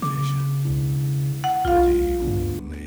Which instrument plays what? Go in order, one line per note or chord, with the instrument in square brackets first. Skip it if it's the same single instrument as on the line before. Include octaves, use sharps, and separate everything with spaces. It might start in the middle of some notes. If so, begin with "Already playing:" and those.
[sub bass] C#3 [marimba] D6
[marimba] F#5
[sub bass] B1 [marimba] F4 F5
[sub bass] G2